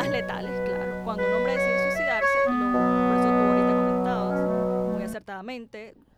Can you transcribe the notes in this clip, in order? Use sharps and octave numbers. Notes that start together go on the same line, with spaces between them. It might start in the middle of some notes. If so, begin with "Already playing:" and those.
Already playing: B2 F#3 C#5
B4
B4
C#5
E5
C#5
B3
B2 F#3
C#4
A3
B3
A3